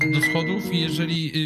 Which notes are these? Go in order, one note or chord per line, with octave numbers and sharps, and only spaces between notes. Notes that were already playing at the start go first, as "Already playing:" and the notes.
D#3 C7
D#3 B6
A#3
F#3
D#3